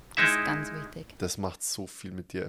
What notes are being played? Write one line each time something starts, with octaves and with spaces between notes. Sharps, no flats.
G#3 D#4 E4 E5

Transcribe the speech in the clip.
Das ist ganz wichtig. Das macht so viel mit dir.